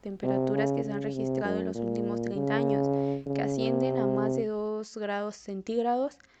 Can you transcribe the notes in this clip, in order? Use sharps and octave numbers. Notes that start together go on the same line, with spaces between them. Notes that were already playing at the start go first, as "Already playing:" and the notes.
C3
C#3
C#3
C3
F#2
A#2
C#3
C#3
C3